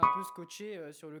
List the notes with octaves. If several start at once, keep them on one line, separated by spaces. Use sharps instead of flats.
B5 C#6 D#6